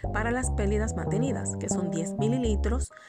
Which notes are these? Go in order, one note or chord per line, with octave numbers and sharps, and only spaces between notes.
G1
C#2
E2
D#3
G2
G3
C#3
C#2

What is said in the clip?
para las pérdidas mantenidas, que son 10 mililitros